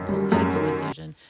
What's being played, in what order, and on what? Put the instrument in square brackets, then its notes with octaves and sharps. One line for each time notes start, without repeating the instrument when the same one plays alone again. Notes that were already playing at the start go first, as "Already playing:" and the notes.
Already playing: [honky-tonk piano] F#2 D#3
G3
F#2
D#3